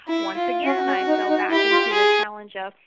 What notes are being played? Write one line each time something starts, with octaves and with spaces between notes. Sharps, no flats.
E4
F4
C#4 F#4
C#4
D#4
D#4
E4 G4
F4
G#4